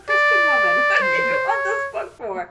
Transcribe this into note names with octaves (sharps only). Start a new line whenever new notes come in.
D5
C5
C#5